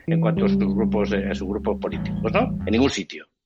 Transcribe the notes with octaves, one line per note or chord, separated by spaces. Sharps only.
E3
C#2 G3
A1 D#2 A2
F2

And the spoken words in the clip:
en cuanto a sus grupos, eh, sus grupos políticos, ¿no? En ningún sitio.